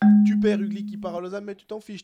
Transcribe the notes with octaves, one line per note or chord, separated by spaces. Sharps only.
G#3